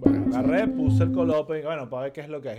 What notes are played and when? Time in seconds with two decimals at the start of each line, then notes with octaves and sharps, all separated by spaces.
0.05 G#2 C#4
0.26 C4
0.46 C4
0.67 C4
0.87 G#2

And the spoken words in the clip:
Bueno, pues, o sea. agarré, puse el Cold Open bueno, para ver qué es lo que es.